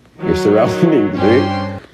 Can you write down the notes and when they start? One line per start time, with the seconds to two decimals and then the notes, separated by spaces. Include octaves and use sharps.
0.18 D#3 F#3
1.15 G2 C#4 D4 C5 G5 C6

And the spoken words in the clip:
your surroundings, right?